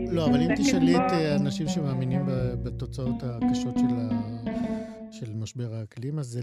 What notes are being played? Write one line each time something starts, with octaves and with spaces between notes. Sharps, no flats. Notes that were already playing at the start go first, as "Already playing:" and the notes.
Already playing: G#1 G#2 A#3
B3
C#4
C#4
C4
F#3
G3
F#3
F3
F#3
B1 A#2
A#3
B3
B3
A#3
A3
A#3
A3